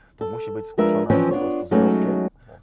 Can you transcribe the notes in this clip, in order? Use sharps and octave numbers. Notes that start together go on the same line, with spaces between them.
A4
F3 G#3 D4 A#4 B4 E5
E3 F3 C4 C#4 B4 C#5
B3 D4 F4 C#5
F#3 G#3 A3 C#4 D#4